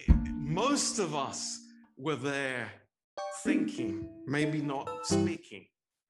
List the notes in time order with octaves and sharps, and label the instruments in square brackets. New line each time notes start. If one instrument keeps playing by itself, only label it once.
[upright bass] A#3 D4
[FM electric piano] D5 G5 C#6
A3 B3 C4 D4 D#4
E4
D#4 A4
B4 A5 E6
G2 E3 G3 E4 G4 C5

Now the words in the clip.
most of us were there thinking, maybe not speaking.